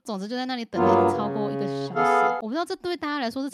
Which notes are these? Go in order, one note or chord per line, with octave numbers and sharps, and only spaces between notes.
G2 F#3 A#3 B3 F4
C#3
B3 G#4 A4 F5